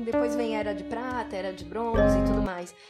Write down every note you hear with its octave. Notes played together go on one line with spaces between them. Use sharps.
D4
F#1 G#3 C4 G#4 C#5 D#5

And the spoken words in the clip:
depois vem Era de Prata, Era de Bronze e tudo mais.